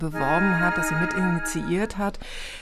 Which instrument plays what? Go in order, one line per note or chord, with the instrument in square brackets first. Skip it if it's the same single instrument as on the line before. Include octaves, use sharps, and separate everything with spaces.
[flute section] D#4 G#4 A#5 F6